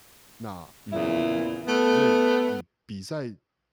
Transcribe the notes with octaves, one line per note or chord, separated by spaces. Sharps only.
E2 A#2 C#3 E4
A3 B3